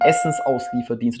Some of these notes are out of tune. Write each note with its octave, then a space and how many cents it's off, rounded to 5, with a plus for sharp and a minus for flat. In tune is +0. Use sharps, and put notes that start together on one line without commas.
F5 +25